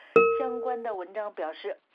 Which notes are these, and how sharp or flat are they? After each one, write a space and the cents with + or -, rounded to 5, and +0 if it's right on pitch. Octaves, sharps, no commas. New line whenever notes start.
A#4 -25